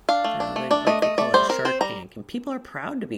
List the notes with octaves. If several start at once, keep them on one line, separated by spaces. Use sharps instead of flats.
D4 F5
A3
D4
A3
D4 D5
A3 D#5
A3 D#5
A3 D5
G3 C5
C4 A#4
C4 C5
G3 A#5